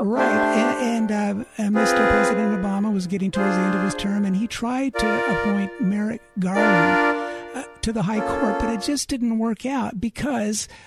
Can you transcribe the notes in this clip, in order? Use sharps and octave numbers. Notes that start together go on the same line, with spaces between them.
A3 D4 G4 C5
C4 F4 G#4 B4
D4 F4 G#4 C5
F4 A#4 D5
D4 F4 A#4 D5
A#3 C#4 F4 A4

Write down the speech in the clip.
Right. and, and uh, uh, Mr. President Obama was getting towards the end of his term, and he tried to appoint Merrick Garland uh, to the High Court, but it just didn't work out because